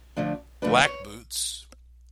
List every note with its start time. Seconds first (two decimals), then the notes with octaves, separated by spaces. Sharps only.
0.16 D3 F3 A3 D4
0.62 D3 F3 A3 D4 B4
0.85 C#5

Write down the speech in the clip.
black boots,